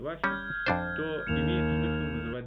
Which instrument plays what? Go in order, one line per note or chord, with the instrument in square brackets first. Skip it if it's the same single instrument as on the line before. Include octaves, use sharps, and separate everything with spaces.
[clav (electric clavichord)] G3 C#4 [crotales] F6 G6 G#6
[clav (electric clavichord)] F2 D4 C5
[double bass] D#2 [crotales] C#7 E7 F7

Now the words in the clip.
Вася, то имеет смысл называть